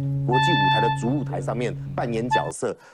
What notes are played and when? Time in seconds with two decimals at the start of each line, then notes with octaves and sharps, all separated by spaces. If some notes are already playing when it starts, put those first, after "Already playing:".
Already playing: C#3 C#4
0.31 A5
2.31 A5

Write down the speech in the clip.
国际舞台的主舞台上面扮演角色，